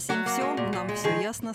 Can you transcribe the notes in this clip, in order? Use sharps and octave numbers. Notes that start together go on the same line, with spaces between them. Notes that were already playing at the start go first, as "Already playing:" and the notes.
F#3 F#4
A#3
G#3
A#2
A#2
G#3
D#3 G#4